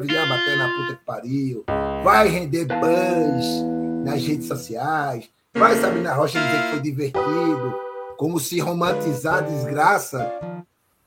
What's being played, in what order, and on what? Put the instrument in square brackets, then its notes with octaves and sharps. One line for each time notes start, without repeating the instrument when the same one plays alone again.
[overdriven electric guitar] F4
[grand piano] C#2
[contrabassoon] E2 [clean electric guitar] B4 F5 A5
[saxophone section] E2 C#3 A3 A#3 C#4
A#3 E4 F4 F5
[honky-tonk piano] G4 B4 D#6
[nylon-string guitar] D3 G#3 F4 [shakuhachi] B4
[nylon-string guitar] D3 G4 A4 [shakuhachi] D5
[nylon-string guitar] C#4 F4 F5 [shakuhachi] D5
[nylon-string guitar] D#3 F3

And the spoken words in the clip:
virar matéria na puta que pariu, vai render buzz nas redes sociais, vai Sabrina Rocha dizer que foi divertido, como se romantizar a desgraça